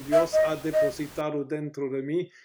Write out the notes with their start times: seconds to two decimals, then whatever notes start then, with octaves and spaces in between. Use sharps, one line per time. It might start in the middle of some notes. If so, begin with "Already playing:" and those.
0.12 E5
0.33 D#5
0.74 D#5